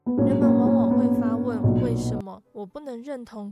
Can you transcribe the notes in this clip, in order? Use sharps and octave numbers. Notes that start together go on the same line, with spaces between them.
B3
A#1 G#2 F#3 A#3 C#4
A#3 C#4
A#3 C#4
B3
B1 A#2 F#3